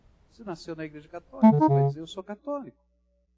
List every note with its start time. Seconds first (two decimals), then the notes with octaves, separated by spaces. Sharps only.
1.43 A3
1.52 D3
1.60 D#4
1.69 C#3